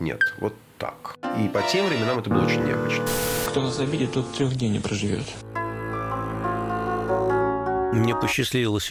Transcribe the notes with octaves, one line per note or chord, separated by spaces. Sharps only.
G6
C4 D4 F4
F4 B4 D5 E5 A#5
A#2 D#3 G3 D4 A4 B4 D#6
E4
D6
C4
F4
F4
F4
F#3
C#4
F#4
D#4